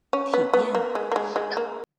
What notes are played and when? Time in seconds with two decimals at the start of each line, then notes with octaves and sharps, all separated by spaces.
0.13 C#4
0.34 B3
0.53 B3
0.75 A#3
0.95 G#3
1.12 A#3
1.16 G#3
1.36 G#3
1.57 A#3